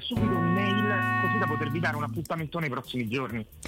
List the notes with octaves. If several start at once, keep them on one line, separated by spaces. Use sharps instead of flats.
A2 B3 F#4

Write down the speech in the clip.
subito un'email così da potervi dare un appuntamento nei prossimi giorni.